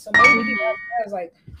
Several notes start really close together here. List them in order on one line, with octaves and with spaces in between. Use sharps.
A#6 D6 C#7